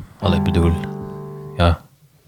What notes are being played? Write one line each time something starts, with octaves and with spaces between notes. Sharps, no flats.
D2 D3 G3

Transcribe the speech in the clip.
allee, bedoel, ja.